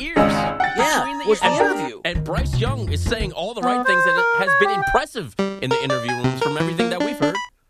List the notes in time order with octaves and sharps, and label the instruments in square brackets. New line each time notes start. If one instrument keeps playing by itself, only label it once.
[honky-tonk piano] G#1 C#2 G#3 C#4 D#5 E6
F#5 G5 A6
A#5 D#6 G#6
D5 A5 A#5
D4 G4 A#4
[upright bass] D#3
C#2
B2
A2
F2
A#3
D#3
[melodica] B3
C5
A#4
C#5
G4
G5
[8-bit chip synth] G3
A#4
D5
G#5
C3
A#4
E3
A#3
D4
D4
B5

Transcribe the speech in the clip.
The ears. Yeah, between the was the And- interview. And Bryce Young is saying all the right things that has been impressive in the interview rooms from everything that we've heard.